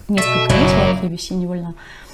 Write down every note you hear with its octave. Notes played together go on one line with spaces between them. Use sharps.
B2 A3 E5
F#1 C2 F#2 F#3 A#3 E4